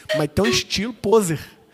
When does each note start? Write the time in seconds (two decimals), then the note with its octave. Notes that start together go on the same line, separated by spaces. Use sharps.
0.09 D#5
0.44 F#4